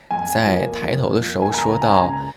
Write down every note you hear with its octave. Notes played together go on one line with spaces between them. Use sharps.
F2 G#5
F3 A#3
F2
F3 A#3
G#5
C#2 A#5
G#5
C#3 G#3 A#5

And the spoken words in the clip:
在抬头的时候说到